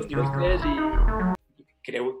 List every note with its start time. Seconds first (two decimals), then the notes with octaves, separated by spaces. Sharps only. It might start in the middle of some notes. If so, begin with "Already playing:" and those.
0.13 C#3
0.33 C#3
0.47 G1
0.62 E4
0.77 D#4
0.93 E1
1.08 A3
1.19 F#3